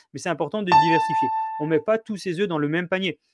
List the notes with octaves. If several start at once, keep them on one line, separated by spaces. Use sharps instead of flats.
A5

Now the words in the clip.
Mais c'est important de diversifier. On ne met pas tous ses œufs dans le même panier.